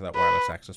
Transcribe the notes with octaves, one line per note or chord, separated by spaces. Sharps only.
B4